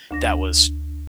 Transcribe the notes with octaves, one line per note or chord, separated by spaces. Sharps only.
D2 D4 A#6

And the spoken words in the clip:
that was